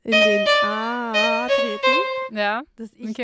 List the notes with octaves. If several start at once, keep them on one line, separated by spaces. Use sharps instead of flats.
D#5
D5
D#5
C#5
C5